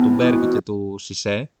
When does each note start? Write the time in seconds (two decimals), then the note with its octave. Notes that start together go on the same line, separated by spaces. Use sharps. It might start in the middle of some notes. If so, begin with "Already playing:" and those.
Already playing: C3 E3 B3
0.21 B2 E4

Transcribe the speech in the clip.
του Μπέργκ και του Σισε.